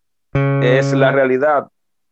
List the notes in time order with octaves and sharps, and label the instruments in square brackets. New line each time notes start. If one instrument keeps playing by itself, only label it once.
[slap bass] C#3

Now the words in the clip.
es la realidad.